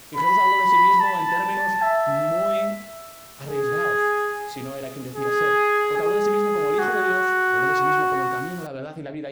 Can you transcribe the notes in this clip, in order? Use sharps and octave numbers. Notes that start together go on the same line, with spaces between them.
B5
A5
E5
G#4
G#4
G#4
F#4